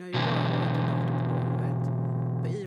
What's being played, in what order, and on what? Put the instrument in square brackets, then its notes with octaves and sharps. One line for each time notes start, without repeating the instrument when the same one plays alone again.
[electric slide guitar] B2 D3 E3